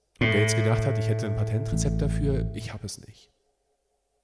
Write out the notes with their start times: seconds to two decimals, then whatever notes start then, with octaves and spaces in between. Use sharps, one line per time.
0.21 A2
1.72 A1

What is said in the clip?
Und wer jetzt gedacht hat, ich hätte ein Patentrezept dafür, ich habe es nicht.